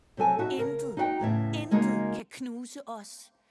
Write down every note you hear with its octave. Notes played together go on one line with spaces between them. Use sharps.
C3 F#3 A4 G#5
D#4 F#4 E5
C#3 A#4
D#4 F#4 E5 G5
E2 A2 C#3 E5
C#3 G#3 A#3 D#4 F#4 A#4